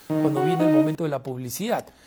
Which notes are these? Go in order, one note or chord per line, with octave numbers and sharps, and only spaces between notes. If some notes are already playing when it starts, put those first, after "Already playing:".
D#3
F#4
D#4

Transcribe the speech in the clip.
cuando viene el momento de la publicidad.